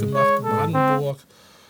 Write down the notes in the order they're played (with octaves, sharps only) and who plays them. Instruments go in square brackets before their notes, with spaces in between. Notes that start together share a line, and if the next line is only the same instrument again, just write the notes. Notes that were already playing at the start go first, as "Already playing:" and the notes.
Already playing: [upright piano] G#3
[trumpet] C#5
A4
C4